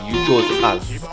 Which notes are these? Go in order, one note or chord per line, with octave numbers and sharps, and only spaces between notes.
F4
D#4
F4
G4
F4